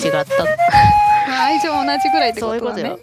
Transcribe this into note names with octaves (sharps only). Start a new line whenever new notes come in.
C#5
C#5
D#5
F5
G#5
A#5
G#5
G5
F5
G5
F5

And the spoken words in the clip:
違った。まあ愛情同じぐらいってそういうことよ。